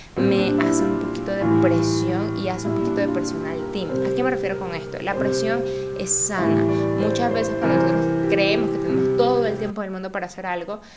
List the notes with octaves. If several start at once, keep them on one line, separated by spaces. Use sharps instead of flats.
A#2 G3 C4
D4
E4
F4
A2 E3 G3 F4
A#2 G3 E4
D4
F4
G4
A#4
C3 G3 C5
A#4
C3 G3 C5
A2 E3 G3 E5
D5
C5
C5
C3 E3 G3 A#4
C5
A#4
G4
C3 G3
G4